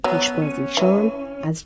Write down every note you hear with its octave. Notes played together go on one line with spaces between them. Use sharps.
F#3 B3
C#4
E3